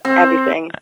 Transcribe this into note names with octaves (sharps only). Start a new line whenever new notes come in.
C4